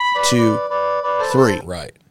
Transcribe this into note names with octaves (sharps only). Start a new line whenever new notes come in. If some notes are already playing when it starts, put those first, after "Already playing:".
Already playing: B5
B4 D5
B4 D5
B4 D5
B4 D5
A4 C5
B4
A4 C5